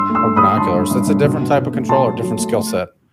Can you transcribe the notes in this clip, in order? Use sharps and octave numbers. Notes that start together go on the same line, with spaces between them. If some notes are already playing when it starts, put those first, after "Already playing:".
Already playing: G2 C6 E6
A3
C6 E6
A3
B5 D#6
A3
G2 A5 C6
G2
G2
G2
B2
B2
B2
A3
B2 A5 C6
F#3
F#3
A3
A3